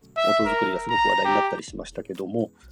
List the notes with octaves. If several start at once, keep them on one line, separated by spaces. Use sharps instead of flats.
E5
A#4
A#5
G4